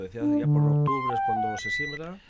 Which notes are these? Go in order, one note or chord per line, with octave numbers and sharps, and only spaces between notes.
D4
D3
C6
G5
F#5
B6